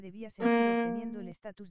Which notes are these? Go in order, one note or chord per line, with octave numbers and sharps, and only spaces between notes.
A#3